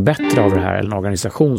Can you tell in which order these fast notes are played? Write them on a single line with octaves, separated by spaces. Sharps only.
D4 G4 A4 A#4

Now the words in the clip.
bättre av det här eller en organisation